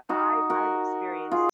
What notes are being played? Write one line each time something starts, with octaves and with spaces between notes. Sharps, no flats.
D#4 F#4
F#4 A#4
F4 G#4